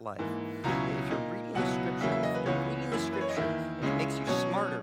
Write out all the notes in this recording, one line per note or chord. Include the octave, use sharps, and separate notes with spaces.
G#2 E3 A#3
C#2 B2 F#3 C#4 E4 A#5
A#2 A#3 D#4
C#2 B2 F#3 B3 E4 F#5
E2 C#3 F#3 A#3 E4 E5
E5
D#5
B4
C#2 C#3 E3 B3 C#5
F#2 E3 A#3 E4
B4
C#5
D#5
E2 D#3 A#3 E4 E5
C#2 C#3 G#3 C#4 E4
B2 F#3 C#4 C#5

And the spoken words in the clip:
life. That if you're reading the scripture, if you're reading the scripture and it makes you smarter,